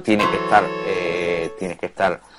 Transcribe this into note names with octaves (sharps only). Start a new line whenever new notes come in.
E3 F#3 A4 C5 C#5